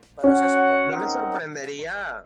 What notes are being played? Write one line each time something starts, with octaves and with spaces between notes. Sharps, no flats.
C#4 F#4 C#5 F#5
C4 D#4 A#4 D#5 F#5